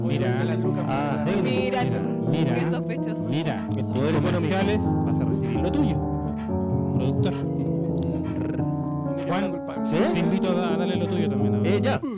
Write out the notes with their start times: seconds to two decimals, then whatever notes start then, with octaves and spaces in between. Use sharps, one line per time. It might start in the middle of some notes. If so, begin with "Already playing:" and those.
Already playing: A#2 A3
0.17 F#3
0.40 A3
0.64 D3
0.87 D3
1.11 A3
1.34 F#3
1.57 G3
1.81 E3
2.04 A#3
2.27 E3
2.51 F3
2.74 F3
2.97 D#4
3.21 D#4
3.44 A3
3.68 G#2
3.91 A3
4.15 G#2
4.38 G#3
4.61 F2
4.84 D#3
5.08 D#3
5.31 G3
5.55 D#2
5.78 D3
6.02 D3
6.25 A3
6.49 F#2
6.72 C#3
6.95 C#3
7.18 C#3
7.42 E3
7.66 E3
7.89 F2
8.12 D#4
8.36 D#4
8.59 D3
8.83 D3
9.06 C#4
9.29 C#4
9.53 C#4
9.76 A3
9.99 G3
10.23 A#3
10.46 G3
10.70 G3
10.94 G#2
11.17 G#3
11.40 G#2
11.63 B3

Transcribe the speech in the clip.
Obviamente las lucas Ah, sí. Mira, Mira, mira. Qué sospechoso. Mira. El En poder comerciales vas a recibir lo tuyo. Productor. Mm. Rrr. Ni que Juan, culpa mía. ¿sí? Te invito a, da- a darle lo tuyo también. a- Eh, ya,